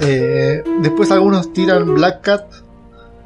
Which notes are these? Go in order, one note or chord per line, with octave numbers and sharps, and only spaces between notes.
A#4
E4
E4
G#4
F#4